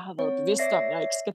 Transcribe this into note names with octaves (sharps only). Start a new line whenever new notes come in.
C4 C#5
C#5 D5 E5 A#6 C7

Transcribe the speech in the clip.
har været bevidst om, at jeg ikke skal